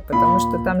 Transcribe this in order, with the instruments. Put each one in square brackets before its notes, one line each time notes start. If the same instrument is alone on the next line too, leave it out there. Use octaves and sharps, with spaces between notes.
[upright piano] A#2 B5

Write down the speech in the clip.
потому что там